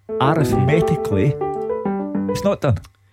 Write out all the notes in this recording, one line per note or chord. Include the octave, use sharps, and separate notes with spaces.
A3
E4
B2
G4
A3
G4
A3
D4
D3
G4
A3
B4
G3
D4
G2
B4